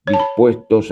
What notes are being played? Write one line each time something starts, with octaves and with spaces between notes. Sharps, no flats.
C#5
A5
B5